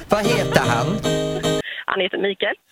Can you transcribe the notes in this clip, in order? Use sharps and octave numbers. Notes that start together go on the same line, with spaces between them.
C3 D#3 G3
C3 D#3 G3
D#3 G#3 C4 D#4
D#3 G#3 C4 D#4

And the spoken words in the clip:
Vad heter han? Han heter Mikael.